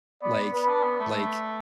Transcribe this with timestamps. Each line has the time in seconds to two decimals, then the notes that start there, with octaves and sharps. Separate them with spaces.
0.22 B3 D5
0.53 B3 B4
0.68 D4
0.83 B3
0.99 A3